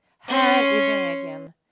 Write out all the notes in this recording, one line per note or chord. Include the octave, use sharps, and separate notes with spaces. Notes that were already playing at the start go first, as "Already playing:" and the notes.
C#4 C6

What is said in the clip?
Här är vägen,